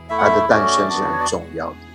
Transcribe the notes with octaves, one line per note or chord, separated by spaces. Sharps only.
A3 E4 E5
F#5
E5
A3 C#4 F#4 D5
B3 D4 F#4
C#5
D5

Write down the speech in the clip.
他的诞生是很重要的。